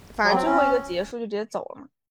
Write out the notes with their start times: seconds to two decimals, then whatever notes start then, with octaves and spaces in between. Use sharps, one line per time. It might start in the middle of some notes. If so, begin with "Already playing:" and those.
0.24 F#3
0.35 C4
0.46 C#4